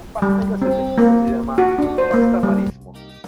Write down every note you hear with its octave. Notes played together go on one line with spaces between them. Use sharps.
G3
C4
A#3
F#4
D4
C5
A#3
G3